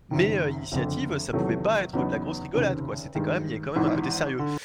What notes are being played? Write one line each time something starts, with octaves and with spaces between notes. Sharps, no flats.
F#1 F#2 D#3
F#1 F2 D3
E2 C3 D#3 F#3 A3
E2 C#3 F#3 B3 D#4
F1 D#2 C#3
G2 D#3 G#3
G#1 G#2 E3
D3